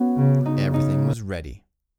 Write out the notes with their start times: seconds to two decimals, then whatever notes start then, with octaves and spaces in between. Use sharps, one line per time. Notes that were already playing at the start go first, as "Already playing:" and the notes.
Already playing: B3 C#4 F#4
0.17 C#3
0.45 C#3 D#4
0.74 D#4